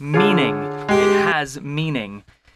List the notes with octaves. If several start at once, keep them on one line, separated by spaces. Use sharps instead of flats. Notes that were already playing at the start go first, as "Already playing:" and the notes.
D3 F4 G#4 C#5
G#3 G4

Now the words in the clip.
meaning. It has meaning.